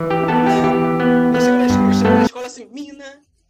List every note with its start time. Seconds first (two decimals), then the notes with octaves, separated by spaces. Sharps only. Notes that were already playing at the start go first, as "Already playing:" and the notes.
Already playing: E3
0.10 G4 G5
0.28 B3 A4 A5
0.46 G4 G5
0.64 E3 G4
1.00 B3
1.34 B3
1.70 G2
2.05 A3 B3 A4